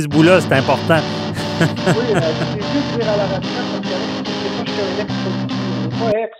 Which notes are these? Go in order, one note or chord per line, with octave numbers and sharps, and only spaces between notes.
G#2 E3 A3 D4 F#4
G#2 E3 A3 D4 F#4
G#2 E3 A3 D4 F#4
G#2 E3 A3 D4 F#4
E2 C3 F3 A#3 D4
E2 C3 F3 A#3 D4
E2 C3 F3 A#3 D4
E2 C3 F3 A#3 D4
G3 C4 D#4 G#4
G3 C4 D#4 G#4
G3 C4 D#4 G#4
G3 C4 D#4 G#4
B2 G3 C4
B2 G3 C4
B2 G3 C4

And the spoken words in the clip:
ce bout-là, c'est important. oui, euh, c'est mieux de dire à la retraite parce qu'il y en a qui disent des fois, je suis un ex-policier. On n'est pas ex,